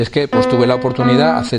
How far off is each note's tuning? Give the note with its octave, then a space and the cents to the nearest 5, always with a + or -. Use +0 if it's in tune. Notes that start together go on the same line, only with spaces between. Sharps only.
B3 +45
B3 -25